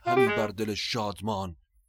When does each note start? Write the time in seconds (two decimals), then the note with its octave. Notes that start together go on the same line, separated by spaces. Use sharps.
0.07 F4
0.17 G4
0.27 G#3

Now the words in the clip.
همی بر دل شادمان.